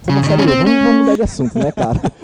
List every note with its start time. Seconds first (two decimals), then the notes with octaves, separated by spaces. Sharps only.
0.09 C#3
0.24 C#3
0.29 D#3
0.38 C#4
0.48 C4
0.66 C#4